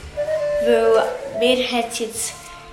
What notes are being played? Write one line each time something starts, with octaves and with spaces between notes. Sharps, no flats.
D5
D#5
D5
C#5
C5
B4
C#5
E5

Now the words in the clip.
weil mir hat es jetzt